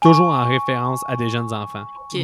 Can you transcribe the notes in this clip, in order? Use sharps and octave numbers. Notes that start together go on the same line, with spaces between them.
G#5 C#6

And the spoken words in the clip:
toujours en référence à des jeunes enfants. OK. Ouais,